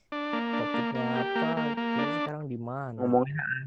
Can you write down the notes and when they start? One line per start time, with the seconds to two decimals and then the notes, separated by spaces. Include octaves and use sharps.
0.12 D4
0.33 A#3
0.53 D4
0.74 A#3
0.95 A#3
1.16 G4
1.36 A#3
1.57 A#3
1.77 A#3
1.99 D4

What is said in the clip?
topiknya apa kita sekarang di mana Ngomongin